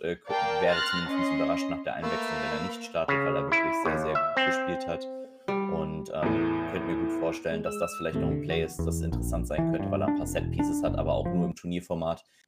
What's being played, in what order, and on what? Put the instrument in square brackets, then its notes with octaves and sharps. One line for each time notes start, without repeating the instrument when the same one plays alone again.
[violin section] A#4 D5 F5 G5 A5
C6 F6 F#6 A6 A#6
C#4 C#5 D#5 C6
[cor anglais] A3 [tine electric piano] A#3 [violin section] A#4 B4 F5 [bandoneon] B5 E6
[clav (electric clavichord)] C#3
E4
D#2
E5
C4
[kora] G3
[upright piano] E2 A2
[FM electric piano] G#3
G#3 E6
E6
D#2 A2 C3 A3
D3
E2 F#4
[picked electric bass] E2
A#1
E3
G2
D4
F1
E1
D4
F#1
F3